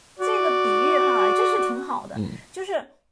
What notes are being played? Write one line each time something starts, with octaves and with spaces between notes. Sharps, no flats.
F#4 D5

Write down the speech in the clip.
这个比喻哈，这是挺好的，嗯就是。